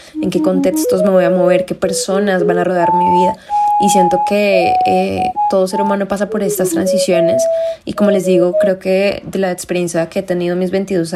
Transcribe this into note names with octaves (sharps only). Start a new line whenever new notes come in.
D#4
D#4
C#4
D#4
B4
D#5
C#5
B4
G#4
G#4
A4
C#5
A5
G#5
E5
F#5
F#5
G#5
A5
A4
G#4
F#4
E4
C#5
E5
D#5
C#5
D#5